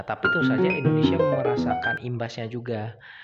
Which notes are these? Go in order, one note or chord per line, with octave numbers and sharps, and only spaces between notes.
F6
C3
F#3
D#7
D#3
F#2
C5
D5
G#4
E2
F#5
G6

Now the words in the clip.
Tapi tentu saja Indonesia merasakan imbasnya juga